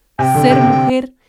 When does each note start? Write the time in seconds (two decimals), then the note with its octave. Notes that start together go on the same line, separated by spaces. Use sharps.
0.19 C3 G#5
0.22 G5
0.35 D3
0.50 C3
0.66 C3